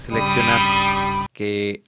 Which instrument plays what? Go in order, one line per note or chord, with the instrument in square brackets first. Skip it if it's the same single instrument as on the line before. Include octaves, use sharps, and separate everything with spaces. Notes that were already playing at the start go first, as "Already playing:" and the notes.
[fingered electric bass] G2 C#3 [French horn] G3 [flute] B5 [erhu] D#6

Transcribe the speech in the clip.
seleccionar que